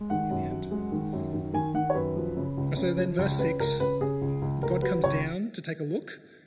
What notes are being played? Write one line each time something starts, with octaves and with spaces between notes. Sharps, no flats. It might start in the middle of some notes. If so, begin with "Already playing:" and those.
Already playing: G#3
D#3 F#5
F#2
F#2
G#3
D#3
F#2
D#3
D#3 G#5
D#3 F#5
C#5
F#2 B4
F3
C#3
C#2
C#3
F3
C#2
C#3 B4
C#2 A#4
C#3 B4
C#3 G#4
C#2
C#2
C#2 A#4
F#3 B4
C#2 C#5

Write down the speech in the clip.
in the end. So then, verse 6 God comes down to take a look